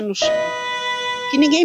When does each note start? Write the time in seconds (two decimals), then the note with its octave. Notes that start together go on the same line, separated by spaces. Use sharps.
0.22 B4 D#5